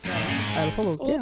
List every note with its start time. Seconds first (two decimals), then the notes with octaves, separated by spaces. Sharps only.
0.05 F#2
0.13 A2
0.20 G2
0.28 C#3
0.36 G#2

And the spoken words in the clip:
Caramba. Aí ela falou, quero.